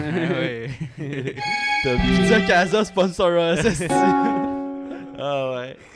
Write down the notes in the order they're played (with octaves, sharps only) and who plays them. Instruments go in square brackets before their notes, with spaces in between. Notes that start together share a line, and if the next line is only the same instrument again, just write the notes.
[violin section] G#5 C#7
[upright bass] F3 F#3 [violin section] G4 E5
[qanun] C#4 F#4